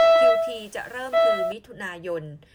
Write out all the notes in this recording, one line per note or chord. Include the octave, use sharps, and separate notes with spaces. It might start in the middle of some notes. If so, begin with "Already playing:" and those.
Already playing: E5
E5